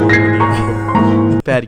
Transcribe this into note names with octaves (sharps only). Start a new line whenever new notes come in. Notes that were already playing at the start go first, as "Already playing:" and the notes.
Already playing: G#2 E3 G#3
A#6
G#6 C7
A#5 C#6
C6
G#2 E3 A#3 A#5 C#6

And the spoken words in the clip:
line on the album. patty